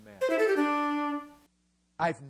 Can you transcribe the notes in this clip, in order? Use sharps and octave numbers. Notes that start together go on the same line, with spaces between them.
C5
E4
A4
G4
D4